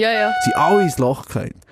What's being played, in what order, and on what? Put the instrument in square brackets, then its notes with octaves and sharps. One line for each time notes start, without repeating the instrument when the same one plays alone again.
[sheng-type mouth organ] F#5